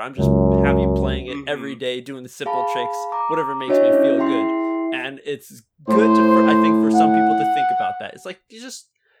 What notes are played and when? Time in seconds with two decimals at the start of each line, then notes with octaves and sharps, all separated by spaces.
0.19 C#2 F#2
2.46 G#4 F5 A5 B5
3.12 A#5 D6
3.68 D4 E4 F#4 C#5 D#5 E5
3.92 C#4 E4
4.18 E4 G#4 E5 G5 C6 C7
5.88 A2 C5
6.94 F#5